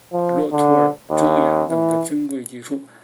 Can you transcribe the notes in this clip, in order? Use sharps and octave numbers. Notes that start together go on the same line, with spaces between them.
F3
D3
D#2
E3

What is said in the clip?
洛图尔、朱雅等的珍贵记述，